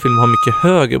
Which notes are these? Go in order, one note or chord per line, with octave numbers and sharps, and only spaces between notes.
D#6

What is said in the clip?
film har mycket högre